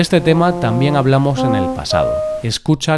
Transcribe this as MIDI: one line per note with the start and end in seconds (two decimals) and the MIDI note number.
0.19 1.12 53
1.37 1.76 60
1.92 2.39 75